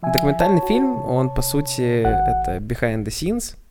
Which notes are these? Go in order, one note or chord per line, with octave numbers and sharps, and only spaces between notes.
F3 E5 G#5
C#5 A5
F#4
C3
G#1 F#5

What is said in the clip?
И документальный фильм, он, по сути, это behind the scenes,